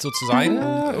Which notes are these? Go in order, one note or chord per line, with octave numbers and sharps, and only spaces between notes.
D6
C6
B5
B3 A5
E4
C3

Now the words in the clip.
so zu sein. Ja,